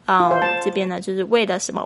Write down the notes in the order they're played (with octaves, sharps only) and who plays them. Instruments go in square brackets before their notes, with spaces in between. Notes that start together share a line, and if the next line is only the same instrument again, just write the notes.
[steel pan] F4
C5
A5